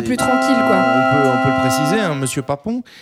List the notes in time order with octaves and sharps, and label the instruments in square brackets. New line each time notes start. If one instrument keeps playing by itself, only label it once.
[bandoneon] C4 E5 F6